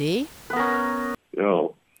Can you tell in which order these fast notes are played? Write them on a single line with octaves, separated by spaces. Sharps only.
B4 B3 A#4 C#4